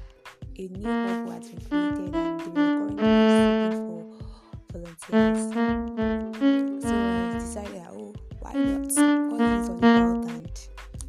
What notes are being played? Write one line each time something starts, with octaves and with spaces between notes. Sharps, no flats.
A#3
D4
E4
D4
A3
A3
A#3
A3
C#4
A#3
C#4
D4
A#3
A#3